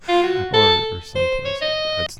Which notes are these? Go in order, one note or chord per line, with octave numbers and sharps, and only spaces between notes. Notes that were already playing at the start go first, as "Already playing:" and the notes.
F4
F#4
A4
C5
C#5
D#5